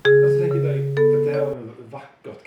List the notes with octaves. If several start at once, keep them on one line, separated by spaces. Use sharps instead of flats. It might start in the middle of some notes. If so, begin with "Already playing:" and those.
C#3 G#4
C#3
B3 A4
C#5